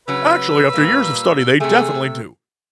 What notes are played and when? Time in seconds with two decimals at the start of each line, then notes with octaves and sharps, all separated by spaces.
0.08 C#3 F#3 C#4 B4 E6
0.74 A#2 G3 A#3
1.60 C3 A3 G#4 E6